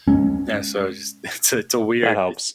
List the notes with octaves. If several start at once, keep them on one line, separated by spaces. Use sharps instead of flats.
G#3 C#4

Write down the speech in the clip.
Yeah, so it's just it's a, it's a weird helps.